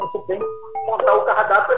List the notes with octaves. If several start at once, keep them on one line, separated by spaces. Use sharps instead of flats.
B5
A4
G5
C5